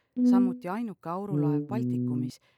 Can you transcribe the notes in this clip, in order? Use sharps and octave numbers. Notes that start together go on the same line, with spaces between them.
B3
D3
B2